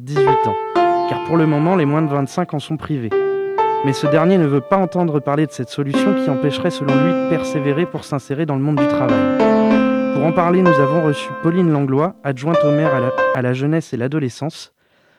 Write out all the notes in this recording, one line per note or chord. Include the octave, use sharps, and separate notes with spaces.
G4
A4
F4
G4
A4
D5
C4
C4
D4
C4
A3
C4
C5
D5
C5
C5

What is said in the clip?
18 ans, car pour le moment, les moins de 25 en sont privés. Mais ce dernier ne veut pas entendre parler de cette solution qui empêcherait, selon lui, de persévérer pour s'insérer dans le monde du travail. Pour en parler, nous avons reçu Pauline Langlois, adjointe au maire à la, jeunesse et l'adolescence,